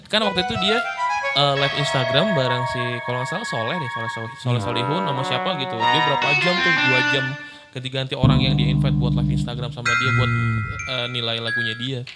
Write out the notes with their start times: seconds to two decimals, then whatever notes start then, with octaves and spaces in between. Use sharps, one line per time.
0.22 B4
0.36 F#5
0.54 E5
0.67 F5
0.84 G5
0.97 B5
1.09 G#5
1.23 C#5
1.57 D#5 E5 A#5 C#6 G#6
4.57 G2
5.15 F#3
5.80 B2 A#5 A#6
6.22 F#4
6.42 F4
6.58 C4
6.78 D4
7.00 D4
8.23 C2 D3 G#3 B3
9.85 E6 F6 G6 B6 C7 D#7
10.79 D7
11.48 G#6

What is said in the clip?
Kan waktu itu dia eh, live Instagram bareng si kalau nggak salah Soleh deh, Soleh Soleh, Hmm. Soleh Solihun sama siapa gitu. Dia berapa jam tuh? Dua jam ganti-ganti orang yang dia invite buat live Instagram sama dia buat eh, nilai lagunya dia.